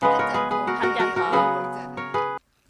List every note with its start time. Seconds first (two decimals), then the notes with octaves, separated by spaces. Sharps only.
0.02 C#3 G#3 B3 G#4 B4
0.19 A#4 C#5
0.34 G#4 B4
0.51 G#4 B4
0.67 F#4 A#4
0.83 F#4 A#4
0.99 F#4 A#4
1.16 F#4 A#4
1.32 C#3 F#3 B3 G#4 B4
1.97 A#4 C#5
2.14 G#4 B4